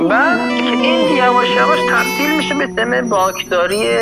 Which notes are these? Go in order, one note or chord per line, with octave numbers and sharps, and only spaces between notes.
E5
D5
C5
B4
A4